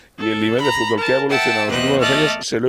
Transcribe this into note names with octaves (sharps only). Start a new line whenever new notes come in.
A4
A#5 B5
A#4 A5
E5 F#5 G5 A5 E6
E2 C3 B4 C5 D#5 F#6
A3 D5 D#5 F6 F#6